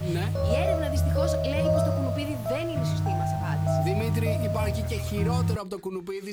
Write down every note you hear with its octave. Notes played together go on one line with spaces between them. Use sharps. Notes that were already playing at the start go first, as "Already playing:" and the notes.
Already playing: G2 D#3 D#5
E2 D#3 C#5
D#5
E5
E2 D#3
C#5
D#5
G2 E3 C#5
D#5
E5
D#5
A#2
E5
G2 D#3
G5
G2 D#3
E5
G2 D#3
D#5
E2 B2
G2 E3